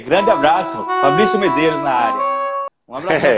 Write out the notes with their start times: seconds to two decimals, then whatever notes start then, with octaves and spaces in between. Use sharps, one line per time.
0.14 E4
0.88 F#4
1.45 E4
1.95 C4
2.18 C#5